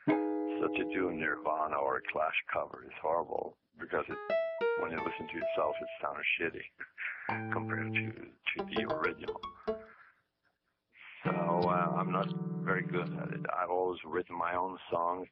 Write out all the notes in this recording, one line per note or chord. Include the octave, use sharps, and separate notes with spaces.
D#4 E4 G#4 B4 F5 G#5
G#4
E5
A#4
A4
E5
A2 G5
G3
A2
D#3
A#4
A4
C#6
A3
D3 E3 F#3 A#4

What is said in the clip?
So to do a Nirvana or a Clash cover is horrible because it when you listen to yourself, it sounds shitty compared to to the original. So uh, I'm not very good at it. I've always written my own songs.